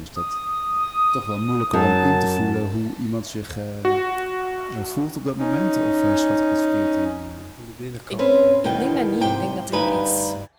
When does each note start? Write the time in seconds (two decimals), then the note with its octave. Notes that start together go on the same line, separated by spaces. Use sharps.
0.16 D#6
1.73 F#2 A5
3.85 F#4
5.39 C#4 D#4
8.19 C4 C#4 B4
8.65 E2 B2 D#3 G5
9.21 G#2 C3 G5
9.72 D2 G2 G3 D#4 B4 G#5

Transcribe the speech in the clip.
is dat toch wel moeilijker om in te voelen hoe iemand zich uh, voelt op dat moment? Of uh, schat ik dat verkeerd in? Uh... binnenkomen. Ik, ik, denk dat niet. Ik denk dat er iets